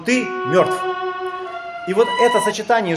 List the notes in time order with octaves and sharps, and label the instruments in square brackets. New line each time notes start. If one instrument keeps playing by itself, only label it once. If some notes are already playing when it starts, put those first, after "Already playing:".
[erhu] F#4
F5
B5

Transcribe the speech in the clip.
ты мертв. И вот это сочетание